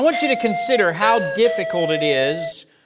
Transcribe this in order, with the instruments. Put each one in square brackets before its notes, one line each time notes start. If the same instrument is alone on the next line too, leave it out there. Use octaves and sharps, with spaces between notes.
[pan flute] F5
C#5
E5